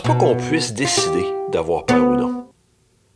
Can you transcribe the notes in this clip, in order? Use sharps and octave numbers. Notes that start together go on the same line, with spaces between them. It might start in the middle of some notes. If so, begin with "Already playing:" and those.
B2
F4
G4
B3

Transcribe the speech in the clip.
pas qu'on puisse décider d'avoir peur ou non.